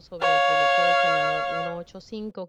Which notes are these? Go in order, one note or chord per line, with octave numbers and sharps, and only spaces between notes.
C#5 F5